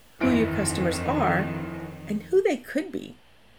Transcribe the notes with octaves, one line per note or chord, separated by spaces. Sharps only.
G1 F2 D#3 E3 D7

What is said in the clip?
who your customers are and who they could be.